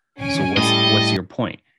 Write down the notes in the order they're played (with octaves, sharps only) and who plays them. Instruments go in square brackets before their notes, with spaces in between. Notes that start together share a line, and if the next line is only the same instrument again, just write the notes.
[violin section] C#4 G#5 D7
[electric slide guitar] A2 [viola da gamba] G3 A3 [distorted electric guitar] D#5 [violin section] A6